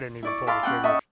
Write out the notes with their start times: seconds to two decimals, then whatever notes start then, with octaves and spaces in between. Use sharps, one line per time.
0.23 E4 D5 C#6
0.47 F5 A5 B5 C6 D6 E6
0.63 C#4 F#5 G5
0.83 D#5 E5 A5 B5 C#6